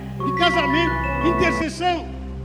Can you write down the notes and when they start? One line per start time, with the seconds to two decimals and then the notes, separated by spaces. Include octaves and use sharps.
0.19 F#3 C#6
0.37 B6
0.54 B5
0.70 A6
0.87 E3 F#6
1.04 C#4 E7
1.12 B3
1.21 A3 C#6
1.38 B6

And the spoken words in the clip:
de casamento, intercessão,